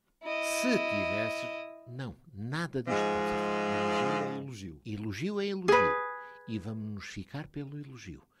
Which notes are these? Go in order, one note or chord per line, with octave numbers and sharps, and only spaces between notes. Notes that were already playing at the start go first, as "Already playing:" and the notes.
E4 D#5
G#2 F3 G#3
G#4 B4